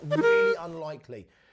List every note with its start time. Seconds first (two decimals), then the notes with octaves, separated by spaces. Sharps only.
0.11 D5
0.17 D#4
0.22 A#4